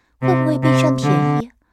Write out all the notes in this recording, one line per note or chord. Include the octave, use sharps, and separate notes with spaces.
C3
C3
D3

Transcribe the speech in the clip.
会不会被占便宜？